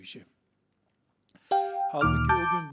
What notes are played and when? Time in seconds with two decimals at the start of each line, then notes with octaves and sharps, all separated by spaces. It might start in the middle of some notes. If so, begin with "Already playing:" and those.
1.51 G4 F5 G5
2.01 D2 A#2 D#3 D6 F6
2.29 A5 D6 G6